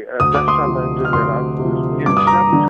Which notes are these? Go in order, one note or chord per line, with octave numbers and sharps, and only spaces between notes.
D2 D#6
D6
C6 D#6
C3 F3
F6
D2 C6 D#6
C3 F3
G2 D6
D#6
A#5 D6
D3